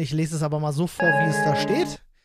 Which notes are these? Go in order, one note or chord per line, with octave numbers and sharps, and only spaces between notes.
D3 D#3 G#3 C#5 G#5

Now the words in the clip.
Ich lese es aber mal so vor, wie es da steht.